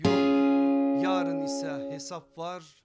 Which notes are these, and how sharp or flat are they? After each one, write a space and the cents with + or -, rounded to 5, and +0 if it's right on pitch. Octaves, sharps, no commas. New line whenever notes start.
C#4 +0 F4 -5 G#4 +0